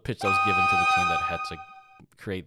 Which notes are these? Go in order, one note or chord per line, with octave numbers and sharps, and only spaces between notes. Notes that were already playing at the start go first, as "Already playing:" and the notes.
G5 D#6